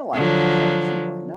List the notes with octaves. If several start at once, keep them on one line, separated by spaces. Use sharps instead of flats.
D3 F3 F#3